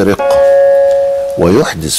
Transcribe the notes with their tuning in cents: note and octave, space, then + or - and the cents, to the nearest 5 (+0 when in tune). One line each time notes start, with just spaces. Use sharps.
C#5 +0 F5 +35 G#5 +20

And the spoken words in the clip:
رقة ويحدث